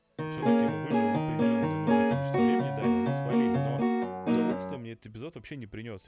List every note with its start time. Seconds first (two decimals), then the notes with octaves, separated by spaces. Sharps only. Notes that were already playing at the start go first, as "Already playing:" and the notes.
0.19 D#3
0.42 A#3 C#4 G#4
0.67 D#3
0.90 A#3 C#4 G#4
1.14 D#3
1.39 A#3 C#4 G#4
1.62 D#3
1.87 A#3 C#4 G#4
2.11 C#3
2.34 A#3 F#4
2.59 C#3
2.82 A#3 F#4
3.06 C#3
3.30 A#3 F#4
3.54 C#3
3.79 A#3 F#4
4.02 F#2
4.26 F#3 A#3 D#4
4.49 F#2